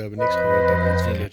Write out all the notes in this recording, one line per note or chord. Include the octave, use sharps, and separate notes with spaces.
F2 B4 C5 D#5